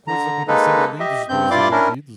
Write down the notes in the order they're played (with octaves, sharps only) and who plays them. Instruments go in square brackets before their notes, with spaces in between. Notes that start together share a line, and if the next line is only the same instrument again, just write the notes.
[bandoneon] D3 A#5
G#3 A#3 D#4 A4 B4
G4 D#5 E5
G2 C4 G6
G2 E4 F4 D5 C6 D6
C#4 D4 E4 A#4